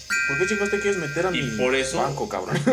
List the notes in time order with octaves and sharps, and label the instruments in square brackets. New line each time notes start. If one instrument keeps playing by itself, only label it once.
[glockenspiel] F6 G6 A#6 B6 D7 D#7